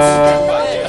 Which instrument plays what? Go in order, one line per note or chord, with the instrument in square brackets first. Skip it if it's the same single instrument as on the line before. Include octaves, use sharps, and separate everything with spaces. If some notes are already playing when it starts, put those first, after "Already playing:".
Already playing: [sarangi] D3